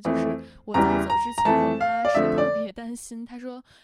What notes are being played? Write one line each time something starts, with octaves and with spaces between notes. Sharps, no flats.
F2 E3 A3
E2 C#3 E3 G3 A#5
A#5
A#5
F2 E3 A3 A5
F5
D5
F2 D3 F3 A3 E5
D5